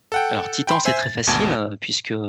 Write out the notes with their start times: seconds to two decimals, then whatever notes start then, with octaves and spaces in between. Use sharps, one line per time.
0.12 A4 F#5 G5
0.67 G5 B5 C6
0.85 C5 E5 G#5
1.03 A6
1.27 G#1 D2 B2 A5 G#6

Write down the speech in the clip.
Alors Titan, c'est très facile euh, puisque